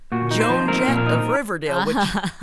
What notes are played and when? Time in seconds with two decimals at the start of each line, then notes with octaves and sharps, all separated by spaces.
0.12 A#2 F#4
0.31 D#4
0.40 C5
0.50 F3
0.68 C4 A#4
0.88 A#2
0.97 A#4
1.06 D#4